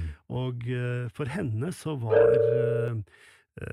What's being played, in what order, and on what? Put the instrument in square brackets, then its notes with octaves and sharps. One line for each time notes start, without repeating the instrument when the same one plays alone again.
[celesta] A4 A#4 C#5 D5